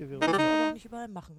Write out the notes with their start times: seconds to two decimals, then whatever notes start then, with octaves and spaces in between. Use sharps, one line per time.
0.22 D#4
0.27 E3
0.33 G3
0.38 D#4